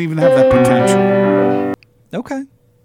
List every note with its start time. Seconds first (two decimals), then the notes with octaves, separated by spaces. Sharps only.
0.21 C4
0.36 C4
0.50 B2
0.65 B2
0.79 G3
0.94 G3
1.09 G3
1.23 G2
1.38 B3